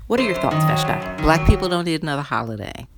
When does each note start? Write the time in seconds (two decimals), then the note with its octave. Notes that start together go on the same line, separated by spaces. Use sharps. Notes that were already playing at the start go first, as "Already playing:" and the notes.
0.18 F#2 C5
0.34 F#2
0.51 D#3
0.68 F#3
0.85 F#2
1.02 F#2
1.18 D#3
1.35 F#3